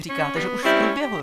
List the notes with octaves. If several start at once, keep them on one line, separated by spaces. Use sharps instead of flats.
C#4
G3 B3
G3 C4 C#4 E4
G4